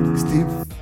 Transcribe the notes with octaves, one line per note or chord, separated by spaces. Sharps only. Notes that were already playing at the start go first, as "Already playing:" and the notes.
Already playing: E2 C#3 E3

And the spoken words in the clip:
Steve,